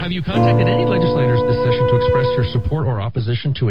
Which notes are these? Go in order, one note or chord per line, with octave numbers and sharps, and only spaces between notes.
A#2 D3 F4 B4